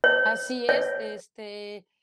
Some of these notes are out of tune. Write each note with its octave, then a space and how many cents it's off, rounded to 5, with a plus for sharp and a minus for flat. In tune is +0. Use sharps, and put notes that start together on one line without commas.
C#5 -20
C#5 +5